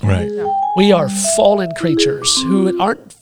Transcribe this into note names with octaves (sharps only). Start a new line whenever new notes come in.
G#3
G#4
G5
G#5
G3
E5
E5
E4
G#4
D6
C4
F4